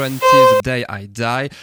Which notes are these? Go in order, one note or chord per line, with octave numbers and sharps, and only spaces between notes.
C5